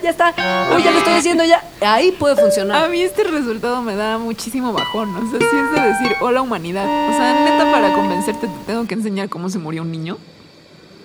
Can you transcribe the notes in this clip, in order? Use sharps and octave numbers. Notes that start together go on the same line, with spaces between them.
F#3 F4 C#5 G5
C3
G#3 G4
E4 G#4
G#3
D5
B5
A#4
G5
C#6
D4 A#5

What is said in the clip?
ya está. Uy, A ya mí- lo estoy haciendo, ya. Ahí puede A funcionar. mí este resultado me da muchísimo bajón. O sea, sí es de decir, hola humanidad. O sea, neta, para convencerte te tengo que enseñar cómo se murió un niño.